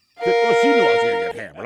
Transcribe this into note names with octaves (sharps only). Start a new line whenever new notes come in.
A#4 F5